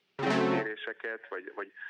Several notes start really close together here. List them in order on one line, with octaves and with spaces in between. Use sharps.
C#3 C4 F#3 A3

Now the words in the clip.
kéréseket, vagy, vagy,